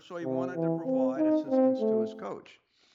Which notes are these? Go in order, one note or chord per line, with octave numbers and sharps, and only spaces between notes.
C3
E3
C4
D#4
C4
A3